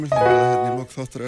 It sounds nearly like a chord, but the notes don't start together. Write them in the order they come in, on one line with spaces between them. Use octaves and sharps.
D#5 G#5 B4 F#4 F#5